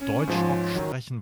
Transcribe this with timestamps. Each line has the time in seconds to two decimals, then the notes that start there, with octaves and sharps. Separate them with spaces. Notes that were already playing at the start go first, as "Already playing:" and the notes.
Already playing: C#4
0.27 G#2 F3
0.75 D#3 F#3